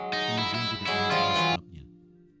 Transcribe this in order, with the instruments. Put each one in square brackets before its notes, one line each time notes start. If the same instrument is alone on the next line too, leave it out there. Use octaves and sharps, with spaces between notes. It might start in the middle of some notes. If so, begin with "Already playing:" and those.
Already playing: [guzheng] F#3 G#3
[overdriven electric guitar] D#4
E4
E4
[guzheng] F#3 G#3 [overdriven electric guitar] E4
[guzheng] F3 G3 [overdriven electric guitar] F4
[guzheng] E3 F#3